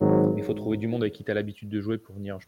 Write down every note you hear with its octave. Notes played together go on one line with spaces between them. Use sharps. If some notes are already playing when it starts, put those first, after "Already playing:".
Already playing: G#1 G#2 D#3 F#3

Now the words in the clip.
il faut trouver du monde avec qui tu as l'habitude de jouer pour venir, je